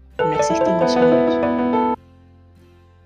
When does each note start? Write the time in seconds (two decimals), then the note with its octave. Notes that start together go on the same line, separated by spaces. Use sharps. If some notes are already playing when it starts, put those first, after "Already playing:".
0.19 A4 B4
0.35 A4 D5
0.50 E4
0.61 C5
0.66 E4
0.81 B3 C5
0.96 B3
1.02 B4
1.12 E4 C5
1.27 E4
1.43 B3 D5
1.58 B3
1.73 A4